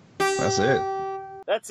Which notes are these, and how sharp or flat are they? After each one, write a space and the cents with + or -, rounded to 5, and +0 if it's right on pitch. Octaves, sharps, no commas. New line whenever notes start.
G4 -20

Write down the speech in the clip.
That's it. That's